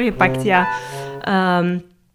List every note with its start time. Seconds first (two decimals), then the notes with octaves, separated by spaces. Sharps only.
0.15 C3
0.54 B4 A5
0.88 C#3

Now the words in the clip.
gepakt, ja. Um,